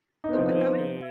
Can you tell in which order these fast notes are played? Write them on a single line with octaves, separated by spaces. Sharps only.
D#4 B3 C4 F3